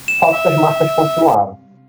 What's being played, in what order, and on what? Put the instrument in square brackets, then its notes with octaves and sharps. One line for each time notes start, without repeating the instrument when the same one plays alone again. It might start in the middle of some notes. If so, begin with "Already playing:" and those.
[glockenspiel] E7
[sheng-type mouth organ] E5